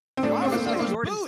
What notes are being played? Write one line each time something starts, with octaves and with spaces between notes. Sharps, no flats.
C4
A2 D4
C4
A#3
D4
A#3